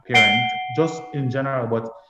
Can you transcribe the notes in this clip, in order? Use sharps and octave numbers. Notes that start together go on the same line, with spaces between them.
F#5 C7 D7 G7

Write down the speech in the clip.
parent just in general. But